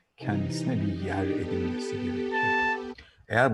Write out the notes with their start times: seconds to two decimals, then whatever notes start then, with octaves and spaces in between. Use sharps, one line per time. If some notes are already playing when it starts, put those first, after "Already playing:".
0.19 C3 E3 D#4
0.94 D4 D#4 G4
1.38 B3 G4 A4
2.33 A5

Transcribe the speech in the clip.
kendisine bir yer edinmesi gerekiyor. Eğer